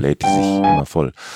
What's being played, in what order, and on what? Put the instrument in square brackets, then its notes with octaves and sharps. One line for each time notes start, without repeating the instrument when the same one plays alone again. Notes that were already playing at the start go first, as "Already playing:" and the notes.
[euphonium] G2 [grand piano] G5
[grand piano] G#5